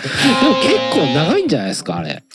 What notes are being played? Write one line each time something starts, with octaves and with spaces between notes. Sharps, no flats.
A#2 C4 C5 C#5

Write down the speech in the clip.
でも結構長いんじゃないですかあれ。